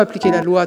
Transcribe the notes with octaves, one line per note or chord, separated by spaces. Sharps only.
E3 A3 E4 F#5 B5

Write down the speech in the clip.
appliquer la loi